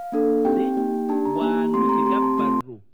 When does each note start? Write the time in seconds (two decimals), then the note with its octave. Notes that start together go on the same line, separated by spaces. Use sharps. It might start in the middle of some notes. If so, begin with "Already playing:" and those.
Already playing: F5
0.12 A#3 D4 A4
0.45 C4 D#4 G4 G5
0.77 A#3 D#4 G4
1.09 D4 G4 A5
1.25 A#5
1.41 A#3 D#4 G4
1.74 A3 C4 G4 C6
1.89 A#5
2.06 C4 G4 C6
2.22 A5
2.38 A3 C4 F4 C6